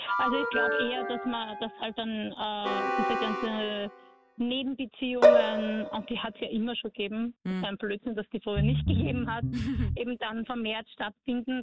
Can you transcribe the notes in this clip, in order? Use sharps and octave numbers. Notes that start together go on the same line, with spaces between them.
B5 D6 F6
A#4 B4 F6
D4 A4 F6 G6
G4 F5
G#5
C4 F#4 G4 B4
B4 D5 D#5
D2
F#2
C#3
C3
E1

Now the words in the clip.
Also ich glaube eher, dass man, dass halt dann äh, diese ganze Nebenbeziehungen, und die hat es ja immer schon gegeben, mhm. ein Blödsinn, dass die vorher nicht gegeben hat, eben dann vermehrt stattfinden.